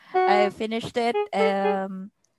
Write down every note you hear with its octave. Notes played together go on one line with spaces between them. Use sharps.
F#4
G#4
A4
G#4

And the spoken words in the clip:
I finished it. Um,